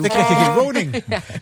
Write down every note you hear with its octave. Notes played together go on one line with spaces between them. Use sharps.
A3
A#3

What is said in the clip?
dan krijg je geen woning.